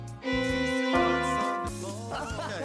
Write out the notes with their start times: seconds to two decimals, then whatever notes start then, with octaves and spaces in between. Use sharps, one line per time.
0.22 C4 B4
0.93 F4 D6